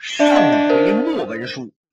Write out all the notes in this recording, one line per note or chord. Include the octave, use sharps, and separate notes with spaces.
D4 D5 E5
F#5
D#5 F5
D5 E5
A#4 C5